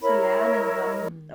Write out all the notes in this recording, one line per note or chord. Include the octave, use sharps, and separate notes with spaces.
E4 A#4 C#5 B5
A#5
E5
D#5
D#5